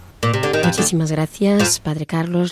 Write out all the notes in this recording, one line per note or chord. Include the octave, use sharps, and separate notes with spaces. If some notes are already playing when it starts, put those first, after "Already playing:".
A#2
C3
D3
D#3
F2 F3
D2 D3
F2 F3